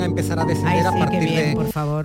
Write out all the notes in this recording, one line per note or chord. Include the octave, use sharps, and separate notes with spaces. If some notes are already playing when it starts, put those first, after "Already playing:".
Already playing: G2 D3 F#3 A#3
G2 D3 F#3 A#3 A#5
A5
A#2 F3 A3 G#5
A#2 F3 A3